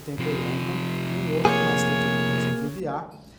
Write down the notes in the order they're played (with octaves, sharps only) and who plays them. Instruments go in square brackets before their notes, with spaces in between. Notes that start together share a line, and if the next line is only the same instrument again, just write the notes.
[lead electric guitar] C3 F3
[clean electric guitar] A#3 G#4 [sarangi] C#5